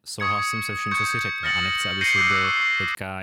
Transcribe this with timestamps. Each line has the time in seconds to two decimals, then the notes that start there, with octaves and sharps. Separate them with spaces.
0.20 C#6 D#6 G#6 C#7
0.91 C#6 G6 G#6 C#7
1.43 F6 A6 A#6 C#7 F#7
2.01 G6 A#6 C7 C#7 D#7 G7
2.16 D6 E6 F#6
2.44 C#6 C7